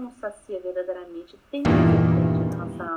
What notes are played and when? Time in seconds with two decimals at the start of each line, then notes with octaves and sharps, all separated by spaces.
1.65 E2 G2 A#2 D#3 E3 A#3